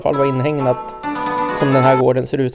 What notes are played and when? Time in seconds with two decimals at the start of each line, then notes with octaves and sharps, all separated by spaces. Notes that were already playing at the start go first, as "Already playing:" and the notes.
Already playing: A2
0.13 E4
0.59 B2 F#3 A3
1.03 D4
1.15 B3
1.26 B3
1.38 D4
1.49 C#3 G#3 F#4
1.60 G#4
1.72 A4
1.83 A4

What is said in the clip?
fall vara inhägnat som den här gården ser ut.